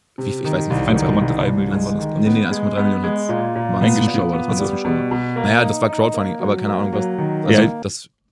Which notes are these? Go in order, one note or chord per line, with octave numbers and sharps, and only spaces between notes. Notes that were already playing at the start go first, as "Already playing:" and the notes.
C3
D#3
C2
D#3
C2
C2
G#3
D#3
B3
G#3
B3
G#3
A#2
A#2
B3
A#2
B3
G3
B2
B2
A#3
D#4
D#4
A#3
F#3
A#3
F#3
D#3
A#3